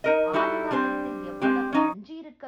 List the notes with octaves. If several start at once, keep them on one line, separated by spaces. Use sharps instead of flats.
D#4 A#4 D#5
G3 D#4 E4 F#4 A4
G3 C4 D4 C5
G#3 C4 G4
C#4 D#4